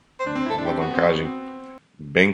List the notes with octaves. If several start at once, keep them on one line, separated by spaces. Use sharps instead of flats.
C5
D4
C4
E4
A4
D4
G4
C4
B3 F#4
B3
C4
B3
C4